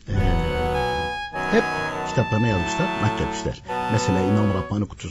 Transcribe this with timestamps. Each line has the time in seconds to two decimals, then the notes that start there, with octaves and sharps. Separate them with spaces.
0.16 B2 F#3 B3 F#5
0.75 G#5
1.33 F#2 D#3 F#3 B3 G#5
1.91 A5
2.50 A2 F#3 A3
3.68 B2 F#3 B3 A5
4.27 C#5